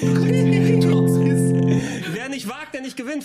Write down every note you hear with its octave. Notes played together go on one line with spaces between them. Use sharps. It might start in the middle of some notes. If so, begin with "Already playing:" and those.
C3 F3 C4 A4